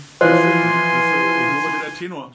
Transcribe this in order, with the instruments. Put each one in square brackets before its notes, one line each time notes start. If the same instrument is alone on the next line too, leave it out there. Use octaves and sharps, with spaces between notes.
[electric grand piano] E3 F3 F4 [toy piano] C5 [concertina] G#5 C6